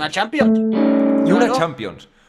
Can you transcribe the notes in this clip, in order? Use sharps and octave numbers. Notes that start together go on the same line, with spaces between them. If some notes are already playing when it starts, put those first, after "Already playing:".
A3
G3 C#4 D#4